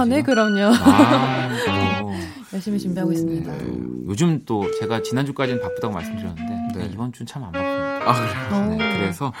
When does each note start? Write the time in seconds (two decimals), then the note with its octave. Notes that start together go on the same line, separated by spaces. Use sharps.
0.31 F#6
0.94 B2 C4
1.67 G2 C#4
2.68 C2
2.99 E3
3.56 B1
4.62 A4
5.44 B4
5.99 A3
6.37 A#3
7.55 C#4
8.00 C3 F3 A#3 D#4
8.34 C3
8.80 G3 C#4 G#4 A#4 F5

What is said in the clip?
아, 네, 그럼요. 아, 또 열심히 준비하고 있습니다. 네. 요즘 또 제가 지난주까지는 바쁘다고 말씀드렸는데 네. 이번 주는 참안 바쁩니다. 아, 그래요? 네, 그래서